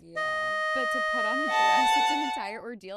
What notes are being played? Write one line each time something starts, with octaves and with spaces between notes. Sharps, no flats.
D#5
F#5 A5